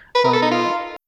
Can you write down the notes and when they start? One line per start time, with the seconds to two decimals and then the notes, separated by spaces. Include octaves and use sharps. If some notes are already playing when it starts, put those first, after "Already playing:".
0.15 B4
0.24 A#4
0.33 A4
0.42 D#4
0.51 F4